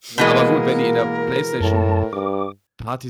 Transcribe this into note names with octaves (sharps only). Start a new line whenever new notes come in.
B2 E3 G#3 A#3 A#4
F#2 A2 A5
G2 D6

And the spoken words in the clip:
Ja, aber gut, wenn die in der. PlayStation Party